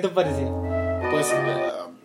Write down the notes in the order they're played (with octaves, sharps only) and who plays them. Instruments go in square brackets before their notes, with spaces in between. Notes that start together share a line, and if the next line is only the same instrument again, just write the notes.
[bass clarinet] F2 [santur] C#4 D#4
[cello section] E5
[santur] B3 F#4 A5 [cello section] D5 D#5
[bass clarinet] C#3 [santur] F4 G4 E5